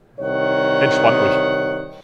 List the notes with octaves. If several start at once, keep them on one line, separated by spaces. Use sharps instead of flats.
C2 D#3 C#5 F#5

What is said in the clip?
entspannt euch.